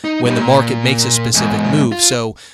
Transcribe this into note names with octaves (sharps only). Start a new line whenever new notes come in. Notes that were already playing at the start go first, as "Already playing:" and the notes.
D#4
G3 D#4
A#2
E2 G#2
F4